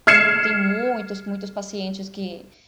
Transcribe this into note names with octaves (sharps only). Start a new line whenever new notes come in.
F6 G#6 C7 C#7 E7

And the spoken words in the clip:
tem muitos, muitos pacientes que,